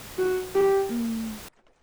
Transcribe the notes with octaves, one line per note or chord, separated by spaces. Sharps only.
F#4
G4